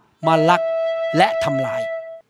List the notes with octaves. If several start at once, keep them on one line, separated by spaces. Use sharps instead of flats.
E5